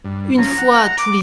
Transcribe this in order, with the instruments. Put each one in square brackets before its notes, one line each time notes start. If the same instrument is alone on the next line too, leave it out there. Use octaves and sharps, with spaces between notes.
[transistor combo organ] G2
[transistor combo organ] F3 C#4 [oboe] A#5
[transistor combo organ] F#5
[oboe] D6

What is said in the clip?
une fois tous les